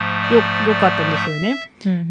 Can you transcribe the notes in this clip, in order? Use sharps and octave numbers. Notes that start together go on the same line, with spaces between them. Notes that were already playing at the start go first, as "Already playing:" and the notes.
Already playing: G#2 F3 A3
D5
D5
E5